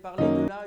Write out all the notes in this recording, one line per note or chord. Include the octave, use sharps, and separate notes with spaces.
F#2 D#3 A#3 C#4 D#5